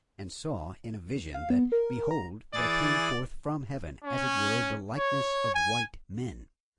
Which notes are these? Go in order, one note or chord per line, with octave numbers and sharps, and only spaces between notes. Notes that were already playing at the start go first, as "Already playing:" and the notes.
F5
B3
A#4
A#5
E3 G#4 D5 A6
C#4
C#5
G#5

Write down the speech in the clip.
and saw in a vision that, behold, there came forth from heaven, as it were, the likeness of white men.